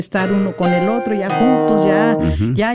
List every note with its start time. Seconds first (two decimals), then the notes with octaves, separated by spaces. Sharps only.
0.17 A#2 G#3 A#4
0.63 F4 C5 G5
1.29 D#3 B3 C4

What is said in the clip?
estar uno con el otro, ya juntos, ya ya